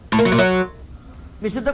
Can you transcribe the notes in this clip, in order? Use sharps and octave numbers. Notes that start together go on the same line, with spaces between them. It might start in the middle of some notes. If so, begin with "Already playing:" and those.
A2
A#3
F#3
A#2
F#3